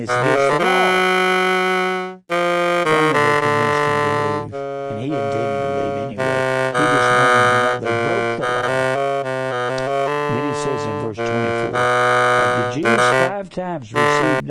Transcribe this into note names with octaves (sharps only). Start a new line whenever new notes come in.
B2
C3
C#3
D3
F3
F#3
F3
D#3
D3
D3
C#3
C#3
C3
B2
A#2
B2
B2
C3
C#3
C3
B2
C3
C#3
D3
A#2
B2
A#2
B2
C3
D3
C3